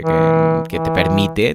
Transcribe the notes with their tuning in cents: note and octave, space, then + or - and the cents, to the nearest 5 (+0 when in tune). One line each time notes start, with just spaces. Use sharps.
E3 -30
E3 -25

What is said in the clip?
que, que, te permite